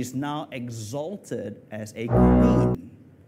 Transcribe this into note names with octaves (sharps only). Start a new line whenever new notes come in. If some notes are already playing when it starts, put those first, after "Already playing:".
B1 B2